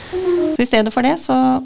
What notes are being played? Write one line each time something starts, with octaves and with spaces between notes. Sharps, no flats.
F#4
F4
D#4